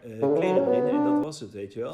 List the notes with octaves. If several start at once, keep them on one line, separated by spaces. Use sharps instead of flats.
C#3
D3
E3
F#3
C#4
B3
D4